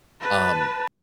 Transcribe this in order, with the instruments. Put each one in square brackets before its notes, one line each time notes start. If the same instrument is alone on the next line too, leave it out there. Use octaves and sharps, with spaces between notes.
[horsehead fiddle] B4 A5